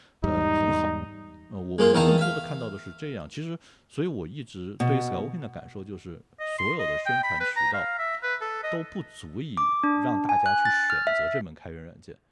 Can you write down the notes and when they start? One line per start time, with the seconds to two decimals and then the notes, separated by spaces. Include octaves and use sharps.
0.24 E2 G#2 G3 D#4
1.78 G#3 A#3 F4
1.93 E2 D#3 D#4 F5 A5 A#5
2.18 E5 F5
4.80 B2
6.40 D#5
6.59 C6
6.79 D#5
7.06 G5
7.24 B5
7.40 B4
7.56 A#5
7.73 F5
7.99 E5
8.23 B4
8.41 A4
8.64 D#5
9.57 D6
9.84 D4
10.29 G#5
10.46 F#6
10.65 A6
10.90 F6
11.07 E5